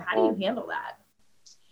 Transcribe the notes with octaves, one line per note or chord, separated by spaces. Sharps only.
A2